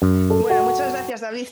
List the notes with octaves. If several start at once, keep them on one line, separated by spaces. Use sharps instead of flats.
F#2
A4
F#4